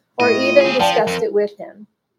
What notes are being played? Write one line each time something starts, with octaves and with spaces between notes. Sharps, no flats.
A2 D#5
F4
C4 G#4
F3 D5 F5 G5 A5
A#4
F2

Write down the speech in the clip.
or even discussed it with him.